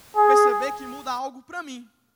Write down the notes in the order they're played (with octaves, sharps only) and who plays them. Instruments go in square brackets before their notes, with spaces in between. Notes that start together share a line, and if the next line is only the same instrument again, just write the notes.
[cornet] G#4